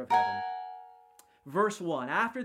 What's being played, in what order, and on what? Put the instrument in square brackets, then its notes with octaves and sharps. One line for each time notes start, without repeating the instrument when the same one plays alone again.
[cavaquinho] A#4 F#5 G#5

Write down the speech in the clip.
of heaven. Verse 1 After